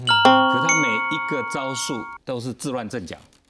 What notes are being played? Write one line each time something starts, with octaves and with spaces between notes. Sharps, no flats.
A#5 F6 F#7
C4 C#6
C#7